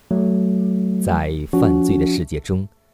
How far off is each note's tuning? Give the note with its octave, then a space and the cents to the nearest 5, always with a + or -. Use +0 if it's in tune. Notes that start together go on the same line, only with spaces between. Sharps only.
F#3 +15 A3 +0
F3 +0 C#4 +45 F#4 +0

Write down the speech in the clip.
在犯罪的世界中，